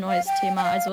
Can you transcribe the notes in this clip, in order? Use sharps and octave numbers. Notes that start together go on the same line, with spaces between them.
F5
G5
G5
F5